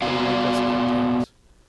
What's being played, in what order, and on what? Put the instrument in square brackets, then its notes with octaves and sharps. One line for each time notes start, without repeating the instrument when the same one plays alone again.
[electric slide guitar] B3 F#4 D5 F5